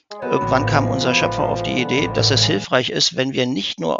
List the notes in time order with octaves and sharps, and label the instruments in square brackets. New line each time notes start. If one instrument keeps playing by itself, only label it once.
[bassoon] G#3
[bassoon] F#3 [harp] B3
[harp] A1
[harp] A2 [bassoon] F3
[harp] G#3
B3
A1
A2
G#3
[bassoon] D3 [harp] B3
[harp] A1
[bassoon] D3
F3
[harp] A2 [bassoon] D3
[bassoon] C#3
[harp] G#3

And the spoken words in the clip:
irgendwann kam unser Schöpfer auf die Idee, dass es hilfreich ist, wenn wir nicht nur